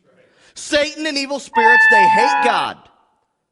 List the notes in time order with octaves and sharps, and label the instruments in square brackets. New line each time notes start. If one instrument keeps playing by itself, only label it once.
[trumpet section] A5
C#4 B4 G#5